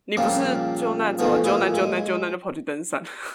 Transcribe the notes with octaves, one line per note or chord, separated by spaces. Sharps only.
A#2 C#3 F3 G3 A#3 D4
B2 E3 F3 A3
A#2 E4 G#4
G#3